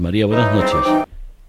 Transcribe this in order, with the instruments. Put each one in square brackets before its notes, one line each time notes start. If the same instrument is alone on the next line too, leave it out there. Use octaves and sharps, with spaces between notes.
[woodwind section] E3 F#3 D#4
[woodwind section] C#3 G3 C4 [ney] C5
[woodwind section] F#3 D#4 D6
[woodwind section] C3 E3 G5 [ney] D#4